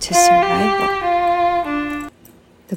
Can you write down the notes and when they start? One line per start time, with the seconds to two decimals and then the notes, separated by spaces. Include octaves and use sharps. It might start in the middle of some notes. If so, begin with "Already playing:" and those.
0.13 F4
0.43 G4
1.04 F4
1.65 D4